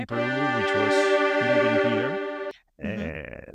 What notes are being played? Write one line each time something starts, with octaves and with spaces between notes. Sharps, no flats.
D4 G4